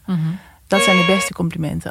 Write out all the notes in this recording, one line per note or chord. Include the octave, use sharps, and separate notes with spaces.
A#3 C#5